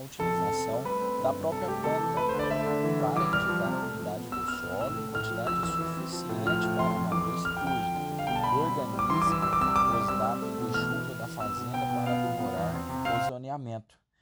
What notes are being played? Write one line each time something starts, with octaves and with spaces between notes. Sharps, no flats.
F2 A4
C3
C4
G3
A3 B4
C4
G2
G2
C3 A4
A3 G4
C3 A4
E3
A3 B4
C5
D3
D5
A3 E5
D3
E3
G3
E3 D6
G3 F6
F3
C3
A3
F3
B3
B3 E6
B3 F6
C3
A2 E6
A3
A2 F6
F3
F2 E6
E3 E6
E3
C4
F3
A2
F3 F6
A2
F2 C6
F2
E3 D6
F2
F2 F6
G5
F2
G5
F3
D3
G3
F5
B2 G5
A5
G3 B5
C4
G3
G3
D6
E3 C6
D6
E3 E6
G3 E6
D6
C3 E6
G3 D6
G3
C4 E6
C4
A3
B2
E3 F6
E3
E3
E3
B3 E6
B2
B3 G5
B2
B3 F5
F3
B3
E2
C4
C3
C4 F5